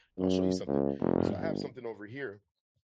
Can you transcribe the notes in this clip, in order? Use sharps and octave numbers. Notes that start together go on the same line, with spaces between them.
F#2
C#2
F1
G1